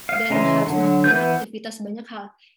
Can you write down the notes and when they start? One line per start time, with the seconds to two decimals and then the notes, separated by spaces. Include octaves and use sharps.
0.09 F5
0.30 C#3 E3 D#5 A#5 C6
0.66 D3 F#3
1.04 E3 B3 B4 G6